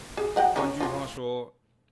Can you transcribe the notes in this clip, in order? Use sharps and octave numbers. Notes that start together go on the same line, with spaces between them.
G#4
F#3 F#5 G5
C#4 D#4 C#5
F4 C#5